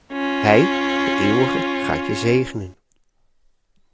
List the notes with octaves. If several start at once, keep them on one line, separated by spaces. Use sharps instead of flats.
C#4 F4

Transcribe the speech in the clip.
Hij, de eeuwige, gaat je zegenen.